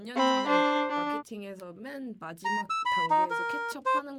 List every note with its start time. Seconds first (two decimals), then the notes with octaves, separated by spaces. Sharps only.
0.16 C4 B5
0.47 D4 C5
0.89 D4
2.45 A#5
2.70 E6
2.85 B5
3.10 D#4
3.30 A#4
3.86 C5